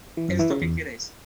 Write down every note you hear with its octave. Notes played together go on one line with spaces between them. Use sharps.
E3
F#2
E3
C#3
E2